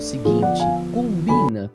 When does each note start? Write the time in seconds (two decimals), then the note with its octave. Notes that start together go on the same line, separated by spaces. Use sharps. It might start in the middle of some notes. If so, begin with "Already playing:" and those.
Already playing: A3 D4
0.25 D3 F3 B3 F4 G#4
0.42 D5 F#5
0.60 F5 G#5
1.28 D3 F#3 A3 G#5 B5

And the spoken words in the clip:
seguinte: combina